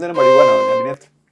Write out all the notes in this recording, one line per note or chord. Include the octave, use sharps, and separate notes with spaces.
C5